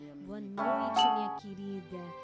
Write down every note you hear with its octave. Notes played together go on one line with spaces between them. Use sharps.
G3 A3 C#4
G#4 F#5 A5 F#7